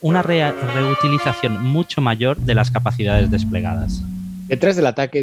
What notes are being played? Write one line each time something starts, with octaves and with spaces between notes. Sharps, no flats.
E2
D3
F#2
C#3
C#4
D5
D5
F4
B2 D#3
G2 A3
F#3 B3